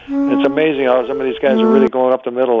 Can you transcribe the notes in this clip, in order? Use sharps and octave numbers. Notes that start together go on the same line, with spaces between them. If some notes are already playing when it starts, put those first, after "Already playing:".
C#4
A4
A3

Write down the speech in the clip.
it's amazing how some of these guys are really going up the middle.